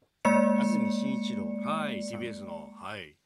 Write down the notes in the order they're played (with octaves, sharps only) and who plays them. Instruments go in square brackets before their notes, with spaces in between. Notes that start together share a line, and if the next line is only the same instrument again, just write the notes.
[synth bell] G#3 A#3 D5 C#7